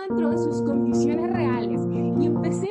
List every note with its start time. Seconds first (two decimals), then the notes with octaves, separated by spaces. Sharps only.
0.10 A#3
0.31 A#2
0.51 A#3
0.72 A#2
0.92 A#2
1.13 A#2
1.34 A#2
1.54 A#2
1.74 F3
1.95 A#2
2.15 A#2
2.36 F3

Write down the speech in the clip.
dentro de sus condiciones reales. Y empecé,